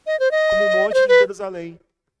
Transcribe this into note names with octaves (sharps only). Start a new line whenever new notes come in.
D#5
C5
D#5
D#5
C5
B4